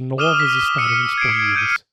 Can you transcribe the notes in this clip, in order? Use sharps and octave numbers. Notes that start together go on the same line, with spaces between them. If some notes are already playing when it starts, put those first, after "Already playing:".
D6 D#6 F6 D#7 E7 G7
B6
E6 F6 C#7 D#7
G#6 C7 D7
F6 G6 C#7 D#7